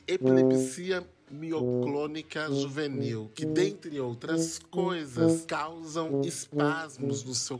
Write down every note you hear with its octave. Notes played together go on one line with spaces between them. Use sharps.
C3
B2
C#3
C#3
D#3
E3
F3
E3
C#3
D3
C#3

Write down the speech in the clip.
epilepsia mioclônica juvenil, que, dentre outras coisas, causam espasmos no seu